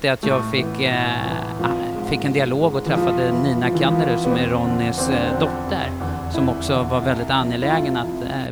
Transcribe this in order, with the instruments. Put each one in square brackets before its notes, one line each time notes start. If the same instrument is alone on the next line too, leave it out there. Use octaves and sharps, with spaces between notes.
[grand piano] A2 [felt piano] A3
[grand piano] E3 B3
A2
E3 B3
[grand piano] G#1 [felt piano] F3
[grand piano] G#2 G#3
G#1
G#2 G#3
[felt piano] E3
[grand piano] F2 [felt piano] F3
[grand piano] E3 B3 E4
[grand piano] F2 [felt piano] F3
[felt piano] E3
F3
[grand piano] E3 B3 E4
[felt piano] B3
[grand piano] E2 [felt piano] C4
[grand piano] D3 F3
[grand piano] E2 [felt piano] C4
[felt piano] D4
C4
[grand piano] D3 F3
F1
E2 D3
[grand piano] F1 [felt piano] E4
[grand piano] E2 D3
C2
C3 F3
[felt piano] E4
[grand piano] C2 [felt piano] F4
[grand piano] C3 F3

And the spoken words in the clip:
det att jag fick, eh, fick en dialog och träffade Nina Kannerud som är Ronnys eh, dotter som också var väldigt angelägen att eh,